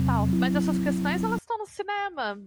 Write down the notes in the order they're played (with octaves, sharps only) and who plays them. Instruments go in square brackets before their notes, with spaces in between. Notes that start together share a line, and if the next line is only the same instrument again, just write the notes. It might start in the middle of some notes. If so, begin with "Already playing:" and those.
Already playing: [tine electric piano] E2 C3 F#3 C4
F#3 C4 E4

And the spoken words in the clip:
tal, mas essas questões, elas estão no cinema.